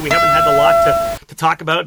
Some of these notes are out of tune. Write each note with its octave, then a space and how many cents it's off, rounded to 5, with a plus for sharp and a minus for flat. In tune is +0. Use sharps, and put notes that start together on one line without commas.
E5 +35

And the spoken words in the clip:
We haven't had a lot to, to talk about.